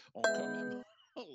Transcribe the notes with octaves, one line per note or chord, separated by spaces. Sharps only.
G#3 B3 E5 G6